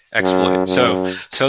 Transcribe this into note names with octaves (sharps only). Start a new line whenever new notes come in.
F#2
F#2